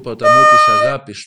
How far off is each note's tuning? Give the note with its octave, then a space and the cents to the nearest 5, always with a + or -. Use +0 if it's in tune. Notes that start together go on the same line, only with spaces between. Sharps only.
D#5 -30